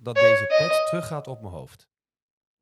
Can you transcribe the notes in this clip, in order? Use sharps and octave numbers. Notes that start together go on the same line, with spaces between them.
C#5
D#5